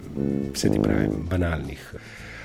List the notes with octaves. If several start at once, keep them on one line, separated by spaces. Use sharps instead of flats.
C#2
G#1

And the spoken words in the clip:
se ti pravi, banalnih.